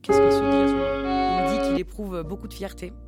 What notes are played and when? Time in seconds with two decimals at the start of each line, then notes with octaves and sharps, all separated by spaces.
0.08 C#4 G#4
0.41 C#4
0.73 C#4
1.05 F#4
1.38 C#4